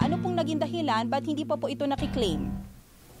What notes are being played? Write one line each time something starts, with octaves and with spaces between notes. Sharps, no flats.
A2 F3 A#3
D#1 C2 G#2